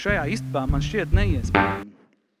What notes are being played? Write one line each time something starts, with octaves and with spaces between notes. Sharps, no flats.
C3
D3
G2
F2
F2
G2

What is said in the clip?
Šajā istabā man šķiet neiespējami.